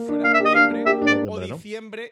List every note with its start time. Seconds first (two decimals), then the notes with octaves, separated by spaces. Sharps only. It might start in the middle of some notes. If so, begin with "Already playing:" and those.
Already playing: A#3
0.08 D4
0.24 A#3 F5
0.34 E5
0.40 G4
0.45 D#5
0.55 D4 F5
0.71 A#3
0.86 G4 E5
1.02 D4
1.07 D5